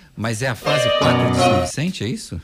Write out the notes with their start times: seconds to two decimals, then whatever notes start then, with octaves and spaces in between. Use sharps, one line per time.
0.65 A#3 C5 D5 D#5
1.01 F#2 B2 C#5
1.37 B3 F4 D#5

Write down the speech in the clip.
Mas é a fase 4 de São Vicente, é isso?